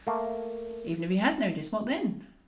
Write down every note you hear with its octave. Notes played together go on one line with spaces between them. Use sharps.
A3 A#3